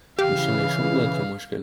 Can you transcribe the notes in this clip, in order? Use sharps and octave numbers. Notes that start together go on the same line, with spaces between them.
C#3 E3 G4 F5